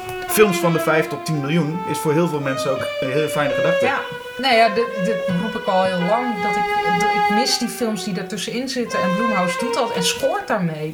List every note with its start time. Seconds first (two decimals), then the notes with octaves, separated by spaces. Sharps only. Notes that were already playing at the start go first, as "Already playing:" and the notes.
Already playing: F#4
0.28 F4
0.63 E4
0.99 F4
1.35 G4
1.70 A4
2.07 A4
2.42 D#5
2.79 D5
3.14 D5
3.49 C#5
3.86 B4
4.22 B4
4.58 C5
4.93 C#5
5.29 B4
5.65 B4
6.01 G#4
6.36 G#4
7.44 G4
7.79 F#4
8.87 C5
9.59 A#4
9.94 B4